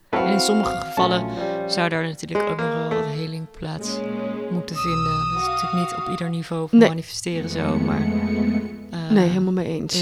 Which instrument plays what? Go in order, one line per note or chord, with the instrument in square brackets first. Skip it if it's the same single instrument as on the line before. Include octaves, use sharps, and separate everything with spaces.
[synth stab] F#3 A4 B4 [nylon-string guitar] C4 F#4 [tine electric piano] E4 [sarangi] F5
[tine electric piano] A#1 F#3 A3 [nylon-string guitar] C#4 F4 [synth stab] A5
[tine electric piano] F3 [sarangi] G3
[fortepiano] G#3
A#3
A3
[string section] A#2 G#3 C#4
[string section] B1 E6 [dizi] D#6
[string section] F#4 F5
[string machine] F2 G#3 A3 B3 C#7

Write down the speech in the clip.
en in sommige gevallen zou daar natuurlijk ook nog wel wat heling plaats moeten vinden. Dat is natuurlijk niet op ieder niveau van nee. manifesteren zo, maar... Uh, nee, helemaal mee eens.